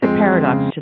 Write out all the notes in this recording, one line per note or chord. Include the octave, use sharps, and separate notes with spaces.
F2 G#3 C4
C#3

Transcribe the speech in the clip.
the paradox to